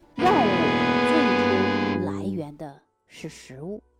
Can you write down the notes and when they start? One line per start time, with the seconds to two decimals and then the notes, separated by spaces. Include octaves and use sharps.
0.19 E1 A#3 B3 E4 G#4 B4
1.21 G2